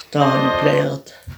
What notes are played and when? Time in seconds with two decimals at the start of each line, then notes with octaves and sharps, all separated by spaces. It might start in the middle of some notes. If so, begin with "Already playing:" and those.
0.19 F2 D4 C5 D#5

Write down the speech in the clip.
da habe ich blärt.